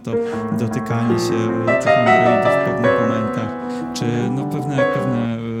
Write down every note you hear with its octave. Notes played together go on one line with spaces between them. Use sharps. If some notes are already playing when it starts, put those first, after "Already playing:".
A#3
A2
A2
A2
A#2
F3
C4
C4
C3 D5 E5
C3 D#5 F5
F#3 E5 F#5
F#3 D5 E5
C#3 D5 E5
F#3
C4 B4 C#5
C4
B3
E3
B3
E3
D3
G3
D3
D3
C4 B4 C#5
G3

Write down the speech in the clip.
to dotykanie się tych androidów w pewnych momentach, czy no pewne, pewne